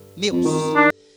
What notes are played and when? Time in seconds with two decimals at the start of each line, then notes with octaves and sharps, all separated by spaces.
0.32 F2
0.45 D#3
0.76 D4